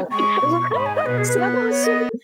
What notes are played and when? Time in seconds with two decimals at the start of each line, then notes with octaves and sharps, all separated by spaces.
0.11 G#3 C#6
0.43 B2
0.74 G#2 B5
0.86 G#5
0.96 D#5
1.06 B2 B4
1.18 G#4
1.28 B4
1.38 B3
1.70 C#5
1.84 D#5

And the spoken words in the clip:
我说什么东西？